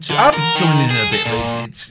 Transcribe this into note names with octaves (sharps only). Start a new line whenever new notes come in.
D3
A#4
D#3
G#4
A4
A#2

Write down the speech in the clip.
to. I'll be joining in a bit, but it's it's